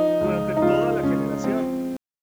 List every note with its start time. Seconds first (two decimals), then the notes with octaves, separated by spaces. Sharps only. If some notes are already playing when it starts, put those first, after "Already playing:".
Already playing: F3 D#4
0.21 C#2
0.57 D#4
0.62 C#3 F4
1.03 C#2 C#4
1.44 F3 C4